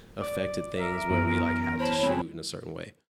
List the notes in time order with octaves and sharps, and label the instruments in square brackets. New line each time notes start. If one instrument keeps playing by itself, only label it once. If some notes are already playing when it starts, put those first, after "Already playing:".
[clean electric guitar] D5
[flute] A#4 [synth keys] E5
[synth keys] F#2 [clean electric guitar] E3 B3
[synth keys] C5 B5 [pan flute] C#5 [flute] A5
[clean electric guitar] C#2 F#2 G#4 [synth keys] C4 [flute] B5